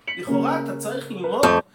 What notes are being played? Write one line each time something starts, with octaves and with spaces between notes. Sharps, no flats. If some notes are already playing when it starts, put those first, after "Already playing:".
B6 C#7 F#7
C#3 A#3 C#4
A#4 B4
F2 A3 G6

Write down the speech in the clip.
לכאורה אתה צריך ללמוד?